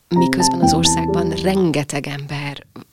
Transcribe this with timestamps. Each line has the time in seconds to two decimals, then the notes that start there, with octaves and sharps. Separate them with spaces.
0.16 C3 A#5
0.40 A5
0.62 E2 G5
0.85 A5
1.08 G3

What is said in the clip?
miközben az országban rengeteg ember